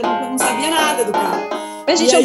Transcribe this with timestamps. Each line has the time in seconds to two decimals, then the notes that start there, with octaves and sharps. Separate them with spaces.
0.04 F3 G#3
0.40 D#3 G#3 D#4 B4
0.77 D#3 F#3 A#3 D#4
1.14 G#3 D4 A#4
1.25 A#4
1.33 G#4
1.51 G#3 D#4
1.88 F#3 D4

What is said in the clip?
eu não, eu não sabia nada do cara. Mas, gente, e é aí...